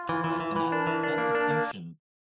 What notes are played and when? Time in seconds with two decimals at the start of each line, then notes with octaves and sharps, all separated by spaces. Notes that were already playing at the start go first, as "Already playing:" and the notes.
Already playing: F4
0.09 E3
0.24 E3
0.40 E3
0.56 E3
0.72 D4 A#4
0.87 E3
1.04 D4
1.18 A#3
1.35 D4
1.50 A#3